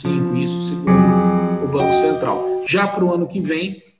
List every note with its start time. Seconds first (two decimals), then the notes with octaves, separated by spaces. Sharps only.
0.05 F3
0.87 F2 F#3 G#4 D6
1.80 F#4 D#5 G5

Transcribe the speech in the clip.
5, isso segundo o Banco Central. Já para o ano que vem,